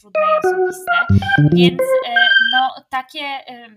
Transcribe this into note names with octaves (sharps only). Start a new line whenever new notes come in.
D#5
F#4
F5
G2
G5
D3
F3
C5
G6